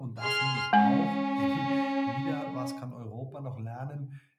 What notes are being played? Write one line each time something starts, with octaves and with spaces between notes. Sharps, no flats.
G#4 C6 F6
G#3 C#4 G#5